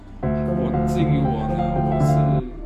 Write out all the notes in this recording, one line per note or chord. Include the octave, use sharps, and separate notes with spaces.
D2 E5
F3
D2 F5
D3
D2 G5
G5
F3
F5
D2 G5
E5
D3
F5